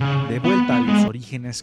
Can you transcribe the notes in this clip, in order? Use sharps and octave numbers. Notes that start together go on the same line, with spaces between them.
C#3
B3
B3
G#3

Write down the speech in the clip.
de vuelta a los orígenes